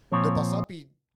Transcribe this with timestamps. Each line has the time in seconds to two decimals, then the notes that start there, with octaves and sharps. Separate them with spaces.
0.12 A#2 F3 C4 C#5